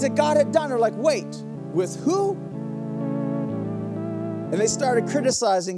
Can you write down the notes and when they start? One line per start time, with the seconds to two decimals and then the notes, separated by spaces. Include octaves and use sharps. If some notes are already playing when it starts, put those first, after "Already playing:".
Already playing: A2 E3 A3 D4
0.58 D3 A3
1.54 C#3 E3 G3
2.51 C#3 E3 A3
3.01 C#4
3.49 A2 E3 G3 C#4
3.65 D4
3.80 D4
3.91 D4
3.96 E4
4.45 C#3 F3 A3
4.94 F4
5.09 G4